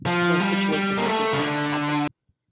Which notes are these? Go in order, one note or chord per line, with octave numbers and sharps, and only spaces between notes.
F3
G3
G3
A#3
A3
C#3
D3